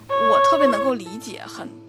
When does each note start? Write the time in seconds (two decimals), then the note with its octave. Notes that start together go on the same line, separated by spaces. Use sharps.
0.10 C#5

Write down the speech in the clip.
我特别能够理解很，